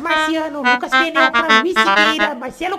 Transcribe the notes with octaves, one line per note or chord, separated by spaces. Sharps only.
D#4
B3
C4
C#4
C4
A#3
A3
A3
G3
G#3
A3
G#3